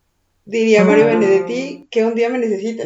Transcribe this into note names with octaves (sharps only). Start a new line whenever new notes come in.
F#3
D4
D3
F3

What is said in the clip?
diría Mario Benedetti, que un día me necesite.